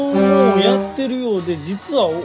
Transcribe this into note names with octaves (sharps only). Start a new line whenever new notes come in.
G3